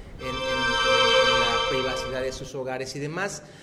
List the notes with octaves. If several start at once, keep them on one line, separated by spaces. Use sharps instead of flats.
A#4 C5 D6 E6 G6